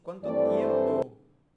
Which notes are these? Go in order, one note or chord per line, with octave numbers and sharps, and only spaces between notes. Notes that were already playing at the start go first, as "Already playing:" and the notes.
G2 E3 A3 C4 D5
C5